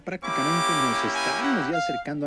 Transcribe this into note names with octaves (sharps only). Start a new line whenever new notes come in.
A#3 C#4 E4 G4 D6
G#5
F#5
F5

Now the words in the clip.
prácticamente nos estamos ya acercando